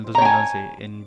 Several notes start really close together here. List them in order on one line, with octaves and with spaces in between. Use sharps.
A#5 C#5 G5 G#5